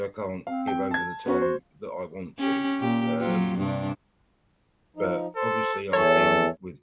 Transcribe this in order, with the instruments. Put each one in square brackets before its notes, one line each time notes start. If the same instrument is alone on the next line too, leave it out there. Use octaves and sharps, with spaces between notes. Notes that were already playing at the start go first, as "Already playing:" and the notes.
[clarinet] C4 [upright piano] F5
[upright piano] G5
A5 G#6
[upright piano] B3 C#4 [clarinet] F#4
[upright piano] C5
[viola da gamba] C#4 G4
A#2 G4
F#3 F4 G4
G2 C3 D4
[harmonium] F3 D#4
[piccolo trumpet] A4 [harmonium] C5
[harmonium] E2 E3 [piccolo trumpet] A4 [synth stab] C#5